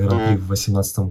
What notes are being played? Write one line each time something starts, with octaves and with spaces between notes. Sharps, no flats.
A#2
A2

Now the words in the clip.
гран-при в 2018